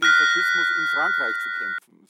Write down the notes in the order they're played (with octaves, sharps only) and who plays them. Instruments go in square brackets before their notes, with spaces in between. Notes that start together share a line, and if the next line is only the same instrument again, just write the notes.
[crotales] F6 F#6 A#6 B6